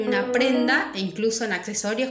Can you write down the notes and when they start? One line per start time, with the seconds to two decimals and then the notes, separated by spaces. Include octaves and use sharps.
0.07 B3
0.23 B3
0.39 C#4
0.54 D#4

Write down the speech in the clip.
una prenda e incluso en accesorios